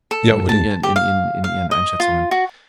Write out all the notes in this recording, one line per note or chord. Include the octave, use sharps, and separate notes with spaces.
A4
A5
G4
F5
F5
D#5
F4
F#4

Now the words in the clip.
Ja, in, unbedingt. ihren, in, in, in ihren Einschätzungen.